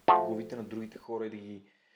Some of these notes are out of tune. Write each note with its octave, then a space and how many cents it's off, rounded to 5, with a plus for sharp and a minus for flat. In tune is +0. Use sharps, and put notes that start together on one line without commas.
F3 +0 A3 -15 F#4 +0